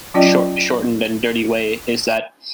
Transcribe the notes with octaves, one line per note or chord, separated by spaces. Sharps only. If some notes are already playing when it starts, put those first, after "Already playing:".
F#3 C#4 F4 D5 D#5 G5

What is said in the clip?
short, shortened and dirty way is that